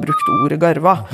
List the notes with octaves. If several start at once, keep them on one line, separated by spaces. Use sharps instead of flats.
D#6
D6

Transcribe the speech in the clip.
brukt ordet garva.